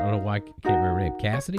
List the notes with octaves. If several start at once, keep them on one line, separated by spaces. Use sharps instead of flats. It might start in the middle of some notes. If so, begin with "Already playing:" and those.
Already playing: D#4 A#4 F5
D#4 F#4 A#4
C#5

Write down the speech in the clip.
I don't know why. I can't remember her name. Cassidy.